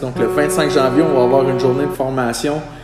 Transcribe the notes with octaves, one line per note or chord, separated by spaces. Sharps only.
F#3